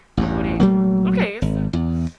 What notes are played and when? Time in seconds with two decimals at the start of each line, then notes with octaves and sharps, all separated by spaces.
0.17 A1 E2 G2
0.60 A#1 F#3 A3 A#3
1.42 G#1
1.73 E2